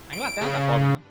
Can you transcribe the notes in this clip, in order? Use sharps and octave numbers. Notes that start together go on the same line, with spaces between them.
D7
C#3